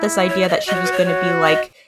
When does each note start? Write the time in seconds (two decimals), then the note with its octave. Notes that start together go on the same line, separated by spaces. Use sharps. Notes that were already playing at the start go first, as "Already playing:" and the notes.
Already playing: E4
0.29 C#5
0.42 C#5
0.48 D#5
0.68 F#4 D#5
0.75 C#5
0.84 B4
0.92 C#5
1.07 F#4
1.46 D#5